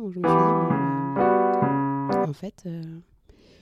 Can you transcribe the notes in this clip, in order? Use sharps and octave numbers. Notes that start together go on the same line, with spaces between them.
E3 B3 E4 G4
C#3
G3 B3 F#4
C#3
G3 B3